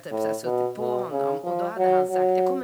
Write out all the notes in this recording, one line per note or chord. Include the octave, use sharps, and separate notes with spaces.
A2
B2
B2
C#3
F3
F#3
F#3